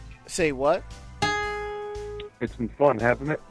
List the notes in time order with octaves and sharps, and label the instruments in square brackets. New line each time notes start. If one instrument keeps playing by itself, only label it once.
[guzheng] G#4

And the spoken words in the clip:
Say what? It's been fun, hasn't it?